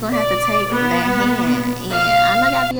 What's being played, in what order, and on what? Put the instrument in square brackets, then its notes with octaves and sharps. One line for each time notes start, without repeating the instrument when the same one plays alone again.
[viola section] D5
B3
F5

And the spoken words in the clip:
gonna have to take that hand. And I know y'all be